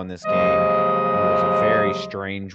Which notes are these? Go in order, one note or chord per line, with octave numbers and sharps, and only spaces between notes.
D#2 C#3 F3 F#3 G#3 D#5